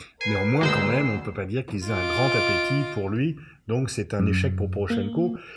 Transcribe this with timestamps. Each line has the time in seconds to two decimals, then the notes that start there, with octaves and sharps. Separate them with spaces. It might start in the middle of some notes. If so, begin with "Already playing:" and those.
0.21 A#4 B4 G#5 C7
0.61 G#1 D2 G#3 A#3 C5 E6
1.87 F4 D#5 D6
4.20 F#2
4.90 A#3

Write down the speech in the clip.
néanmoins quand même on ne peut pas dire qu'ils aient un grand appétit pour lui, donc c'est un échec pour Poroshenko,